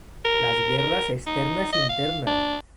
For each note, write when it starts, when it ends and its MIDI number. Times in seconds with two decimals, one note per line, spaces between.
0.25 0.74 70
0.78 1.08 70
1.27 1.71 63
1.73 1.89 75
1.89 2.19 77
2.27 2.57 62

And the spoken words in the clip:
las guerras externas e internas.